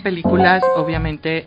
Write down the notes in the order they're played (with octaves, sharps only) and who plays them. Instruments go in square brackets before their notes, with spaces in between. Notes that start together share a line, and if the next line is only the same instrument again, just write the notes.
[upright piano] F#1
F#5
[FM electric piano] C5
A#1